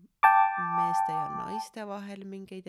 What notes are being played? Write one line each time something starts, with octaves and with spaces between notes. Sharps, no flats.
G5 A5 D6